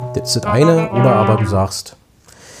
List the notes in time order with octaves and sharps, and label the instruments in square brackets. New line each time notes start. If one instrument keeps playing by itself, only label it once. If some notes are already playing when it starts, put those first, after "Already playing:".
Already playing: [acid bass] B2
[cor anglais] G#3
G#3
A3
[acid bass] C3 [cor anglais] G3
[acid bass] B2
A#2
A2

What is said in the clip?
Das ist das eine. Oder aber du sagst,